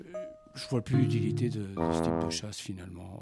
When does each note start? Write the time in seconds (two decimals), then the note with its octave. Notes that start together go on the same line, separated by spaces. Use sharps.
0.14 D#5
0.93 A2 D3 F4
1.77 E2 A#5 D6